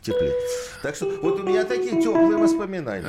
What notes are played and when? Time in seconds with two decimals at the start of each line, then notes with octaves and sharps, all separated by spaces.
0.11 B4
1.02 G4
1.25 G4
1.47 F#4
1.70 F#4
1.92 E4
2.15 E4
2.38 E4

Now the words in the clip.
тепле. Так что вот у меня такие теплые воспоминания.